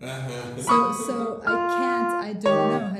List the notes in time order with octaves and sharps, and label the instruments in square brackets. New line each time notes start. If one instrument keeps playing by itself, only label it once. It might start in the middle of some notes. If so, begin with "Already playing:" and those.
[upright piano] B5 C#6 D#6
[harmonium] F4 [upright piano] F6
[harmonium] D#3 G4 [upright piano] C#5